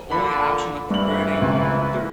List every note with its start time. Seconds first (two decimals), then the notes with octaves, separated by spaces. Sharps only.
0.11 A#2 D3 B5
0.90 A#1 G2 E3 B4 F#7
1.42 C#2